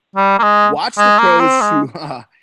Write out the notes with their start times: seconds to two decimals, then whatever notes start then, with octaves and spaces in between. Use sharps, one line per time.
0.16 G3
0.39 A#3
0.43 G#3
0.98 G#3
1.19 A#3
1.39 C4
1.61 G#3